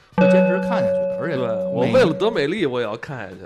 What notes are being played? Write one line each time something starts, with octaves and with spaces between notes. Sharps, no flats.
F#3 C#5